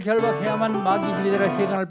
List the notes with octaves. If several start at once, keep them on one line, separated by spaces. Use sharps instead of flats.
D3 A3 A4
B4
A4
G4
E4
D4
A3
B3
D3 F3 A3 B3
B3
D4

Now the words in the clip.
결박해야만 마귀 집에 들어가 세간을